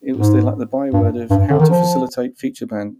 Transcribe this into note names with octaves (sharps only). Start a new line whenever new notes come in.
G#2
G2
G2
D3
D#3
F3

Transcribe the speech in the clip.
It was the like the byword of how to facilitate Featureban.